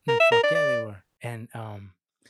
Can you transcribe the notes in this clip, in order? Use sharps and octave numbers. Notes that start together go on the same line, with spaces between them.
A#4
E5
A#4
D5
D5